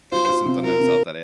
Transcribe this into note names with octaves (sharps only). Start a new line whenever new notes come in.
F4 C5
F4
C3
F4 A#4
C3